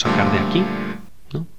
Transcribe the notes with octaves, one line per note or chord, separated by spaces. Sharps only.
A#2 D3 F3 G3 A3 F4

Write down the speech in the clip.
sacar de aquí? ¿No?